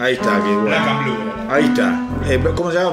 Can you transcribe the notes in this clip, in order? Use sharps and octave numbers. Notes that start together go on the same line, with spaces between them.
G#3
A3
B3
F1